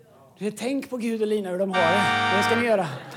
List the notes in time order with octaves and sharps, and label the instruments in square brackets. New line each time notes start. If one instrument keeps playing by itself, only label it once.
[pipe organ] G#2 A#3 G5 [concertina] F#5 A#5 D6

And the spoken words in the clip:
Du vet, tänk på Gud och Lina hur de har det. Det ska ni göra